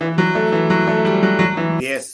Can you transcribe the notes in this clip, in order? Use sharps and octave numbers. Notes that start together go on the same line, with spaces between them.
E3
F#3
A3
E3
F#3
A3
G3
F#3
F#3
E3